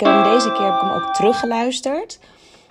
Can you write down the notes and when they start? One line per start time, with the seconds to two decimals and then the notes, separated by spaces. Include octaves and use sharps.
0.05 C#4 E4 C5 G5 D6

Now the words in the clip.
heb hem deze keer heb ik hem ook teruggeluisterd.